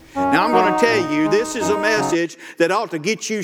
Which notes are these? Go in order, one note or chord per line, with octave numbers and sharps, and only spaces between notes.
F#2 C#4
D#4
F#3 F#4
D#4
A#2
G#3
F#2 D#4
C#3 F#3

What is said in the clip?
Now, I'm going to tell you, this is a message that ought to get you